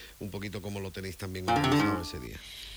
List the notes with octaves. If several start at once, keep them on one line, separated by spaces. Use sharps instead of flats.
A#2
D3
C3
D3
G#2